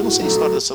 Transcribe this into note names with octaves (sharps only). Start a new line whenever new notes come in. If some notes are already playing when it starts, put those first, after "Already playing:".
Already playing: A2 F#4
F#3 A3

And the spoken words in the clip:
Eu não sei a história dessa